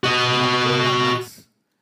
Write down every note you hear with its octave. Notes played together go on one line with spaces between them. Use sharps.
F#4 D#5